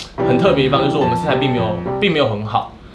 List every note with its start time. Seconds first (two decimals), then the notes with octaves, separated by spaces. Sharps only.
0.18 C3 E3 G3
0.45 D2
0.74 C3 E3 G3
1.01 F2 A5
1.29 C3 G3
1.57 F2
1.86 C3 G3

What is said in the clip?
很特别一方，就是说我们身材并没有并没有很好。